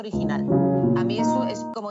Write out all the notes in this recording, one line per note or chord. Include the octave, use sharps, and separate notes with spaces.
C#2
C#3 F#3 C#4
A#2
A#3 D#4